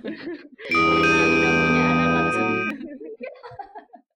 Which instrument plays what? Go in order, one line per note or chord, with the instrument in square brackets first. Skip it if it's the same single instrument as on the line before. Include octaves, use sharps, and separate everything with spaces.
[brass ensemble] E2 G2 [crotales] D#6 D7
[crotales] G6 D#7
[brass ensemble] A2 F#3